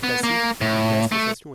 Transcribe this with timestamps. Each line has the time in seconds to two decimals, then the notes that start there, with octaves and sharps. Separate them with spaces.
0.03 B3
0.23 A#3
0.61 A2
1.12 A3